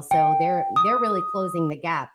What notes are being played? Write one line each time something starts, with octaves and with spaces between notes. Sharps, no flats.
G5
D#6